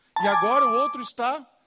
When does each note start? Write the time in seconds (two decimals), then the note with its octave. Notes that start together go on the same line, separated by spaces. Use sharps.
0.16 A5
0.24 G#5
0.32 D6